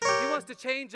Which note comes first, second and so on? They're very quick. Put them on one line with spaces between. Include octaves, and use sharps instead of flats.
A#4 C#5 G4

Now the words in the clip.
He wants to change